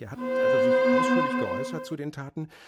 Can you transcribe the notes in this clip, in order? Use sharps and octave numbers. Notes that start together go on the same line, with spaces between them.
B3 C5